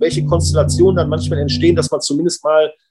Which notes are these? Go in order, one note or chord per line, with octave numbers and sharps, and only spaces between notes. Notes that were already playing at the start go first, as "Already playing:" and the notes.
Already playing: B3
D3
F2
D3
F#2 B3
D3
F#2
D3
F#2 B3
D3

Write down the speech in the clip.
welche Konstellationen dann manchmal entstehen, dass man zumindest mal